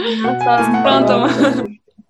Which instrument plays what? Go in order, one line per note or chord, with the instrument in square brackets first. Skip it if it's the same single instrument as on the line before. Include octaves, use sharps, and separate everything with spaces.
[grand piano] B2 [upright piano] F#5
[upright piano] G#5
[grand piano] A3 E4 [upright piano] G#5
[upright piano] F#5
D#5
[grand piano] B2 [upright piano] E5
[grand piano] A3 E4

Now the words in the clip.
Suprantama.